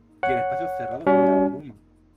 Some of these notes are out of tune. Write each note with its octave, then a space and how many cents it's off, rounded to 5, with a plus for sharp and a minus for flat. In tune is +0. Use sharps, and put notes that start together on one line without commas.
C#5 +0 F#5 +0
G3 +0 C#4 +35 F#4 +20